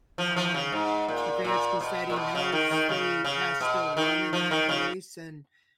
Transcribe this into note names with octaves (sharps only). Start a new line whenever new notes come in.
F3
F3
C#3
G#2
A#2
A#2
B2
A#2
B2
C#3
D#3
D#3
C#3
C#3
B2
D#3
F3
D#3
C#3